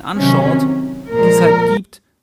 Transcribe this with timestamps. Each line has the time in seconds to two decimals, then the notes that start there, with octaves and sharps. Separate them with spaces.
0.17 C3 D#3 F#3 C#4
1.11 A#2 F3 G#3 A#4